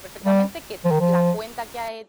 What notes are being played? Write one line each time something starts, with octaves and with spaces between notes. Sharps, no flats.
G3
F3
D#3
F3